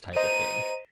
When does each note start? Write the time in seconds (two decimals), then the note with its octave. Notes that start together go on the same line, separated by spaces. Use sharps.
0.16 C5 D#5 A#5 D#7